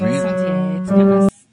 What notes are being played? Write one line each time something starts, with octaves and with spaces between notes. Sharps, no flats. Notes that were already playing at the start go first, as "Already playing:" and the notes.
Already playing: F#3
G3